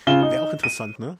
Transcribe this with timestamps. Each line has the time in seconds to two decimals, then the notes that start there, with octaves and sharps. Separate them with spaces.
0.07 C#3 F4 E7 G7
0.22 D#4
0.63 D#7